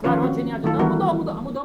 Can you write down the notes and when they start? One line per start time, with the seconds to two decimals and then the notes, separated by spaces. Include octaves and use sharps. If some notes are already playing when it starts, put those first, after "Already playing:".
0.04 D#3 F3 C#4 F4 B4 C#5
0.22 C4 F#4
0.64 D#3 F#3 A3 E4 F4 A4
0.79 E3 G3 B3 E4 F#4 A#4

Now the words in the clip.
claro, onde Genial, não, mudou, mudou, mudou,